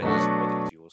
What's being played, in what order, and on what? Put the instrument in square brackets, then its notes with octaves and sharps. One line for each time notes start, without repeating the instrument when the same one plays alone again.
[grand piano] B2 F#3 A3 D4 F#4